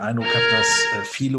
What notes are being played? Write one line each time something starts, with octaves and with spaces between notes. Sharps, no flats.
A#4 A#5 F6 G#6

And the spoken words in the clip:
Eindruck habe, dass äh, viele